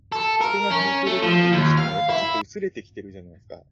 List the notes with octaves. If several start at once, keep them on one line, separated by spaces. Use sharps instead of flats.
A4
A#4
C#4
A3
F3
D#2
F5
E4